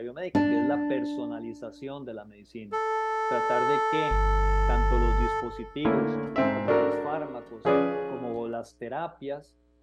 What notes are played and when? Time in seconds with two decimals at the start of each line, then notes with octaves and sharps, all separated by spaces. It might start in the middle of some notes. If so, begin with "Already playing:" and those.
0.35 D4
2.72 A4
4.10 G1
5.85 D3 A3 A#3 C#4 E4
6.36 G#2 C4 E5
6.68 D4 F#4 A4 A#4
7.65 F3 C#4 G#4 B4 D5